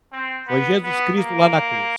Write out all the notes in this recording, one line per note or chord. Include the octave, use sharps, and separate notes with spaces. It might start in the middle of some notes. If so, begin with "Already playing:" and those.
C4
B3
B3
A#3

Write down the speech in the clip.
foi Jesus Cristo lá na cruz.